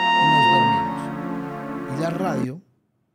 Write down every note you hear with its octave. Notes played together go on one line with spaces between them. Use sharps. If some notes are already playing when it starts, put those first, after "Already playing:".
Already playing: F#3 A3 C4 F4 A#5
D3 F3 A3 C#4